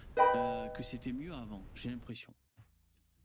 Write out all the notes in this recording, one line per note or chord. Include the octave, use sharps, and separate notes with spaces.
B4 D#5 G5 B5